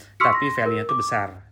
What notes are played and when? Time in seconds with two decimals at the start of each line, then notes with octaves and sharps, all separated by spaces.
0.20 C6 C#6 E6 F6 B6 C#7
0.33 C6 A#6
0.66 A#4
0.89 D6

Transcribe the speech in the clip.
tapi value-nya itu besar.